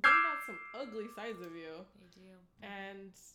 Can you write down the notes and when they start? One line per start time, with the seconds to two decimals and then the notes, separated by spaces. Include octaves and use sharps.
0.04 D6 E6 F6 G6 G#6 C7